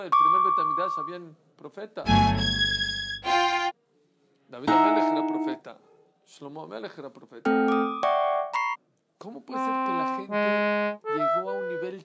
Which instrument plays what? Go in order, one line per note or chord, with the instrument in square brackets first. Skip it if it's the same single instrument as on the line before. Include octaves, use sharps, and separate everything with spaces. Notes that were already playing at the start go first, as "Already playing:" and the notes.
[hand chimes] C#6 D6
[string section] G1 F#3 A3 G#5
G#6
F4 G5
[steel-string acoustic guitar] D#4 E4 G#4 E5 F#5 A#5
[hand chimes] A3 C4 A4 G5 F6
D6 D#6
D5 E5 F#5 G5 C#6 D6
A#5 B5 C#6 C7
[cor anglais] C4
G#3
A4
E5
B4